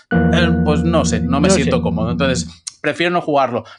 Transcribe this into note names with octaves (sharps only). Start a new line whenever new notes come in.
E2 E3 F3 A#3 F#6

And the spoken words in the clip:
eh, pues no sé, no me No siento sé. cómodo. Entonces, prefiero no jugarlo.